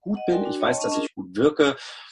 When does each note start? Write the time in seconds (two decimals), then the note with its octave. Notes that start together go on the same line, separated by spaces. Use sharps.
0.15 D#5 F#5
0.30 F#4 A#4 D5 G5 G#5 C6
0.45 D4 F#4
0.60 C#5 D#5 G5 A5 C6
0.78 D4 D#5 A5 C#6
0.92 C#4 D4 F4 G#4 A#4